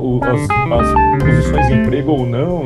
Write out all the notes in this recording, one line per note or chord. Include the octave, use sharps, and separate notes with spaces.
C#4
D3
G#4
E3
D#5
A5
C#3
D#3
E2
G#5
A3